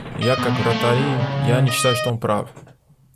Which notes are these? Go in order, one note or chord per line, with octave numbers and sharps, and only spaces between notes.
D#5
B2
F3
A3
C2
C#3
D#5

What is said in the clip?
Я как вратарь, я не считаю, что он прав.